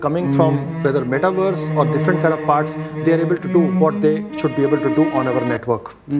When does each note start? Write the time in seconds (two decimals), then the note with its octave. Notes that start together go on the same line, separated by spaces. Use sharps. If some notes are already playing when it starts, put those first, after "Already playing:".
0.20 C#3
0.66 E3
1.12 D#3
2.96 D#3
3.41 F#3
3.88 G#3
4.34 D#4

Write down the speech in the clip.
coming from whether metaverse or different kind of parts, they are able to do what they should be able to do on our network.